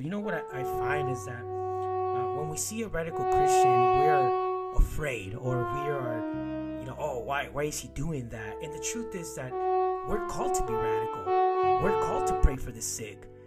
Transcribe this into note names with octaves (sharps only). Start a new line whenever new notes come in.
A4
F#4
F#4
F#4
F4
D#4
A4
F#4
F4
F#4
A4
F#4
F#4
A4
F#4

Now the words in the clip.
You know what I, I find is that uh, when we see a radical Christian, we're afraid or we are, you know, oh, why, why is he doing that? And the truth is that we're called to be radical. We're called to pray for the sick.